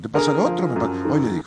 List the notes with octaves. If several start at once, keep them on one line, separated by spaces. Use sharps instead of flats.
D3 G#4 A#4
F3
F#2
D#3